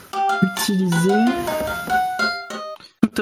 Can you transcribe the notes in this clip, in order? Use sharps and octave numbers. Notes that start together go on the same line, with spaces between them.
G4
F5
A5
B4
F#5
F4
D#4
F5
F#5
F5
D#5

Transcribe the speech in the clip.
utilisé tout